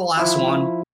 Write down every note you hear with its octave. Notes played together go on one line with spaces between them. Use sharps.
F3 E4 F4